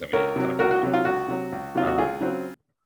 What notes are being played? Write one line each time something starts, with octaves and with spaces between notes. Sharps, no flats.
C#2 A#4 C#5
C3 F#3
C#2 F#4 A#4
F#4
C3 F#3
F4
C#2 F#4
C3 F#3
C#2
C3 F#3 F4
F#4
C#2 F4 G#4
C#3 F#3 C4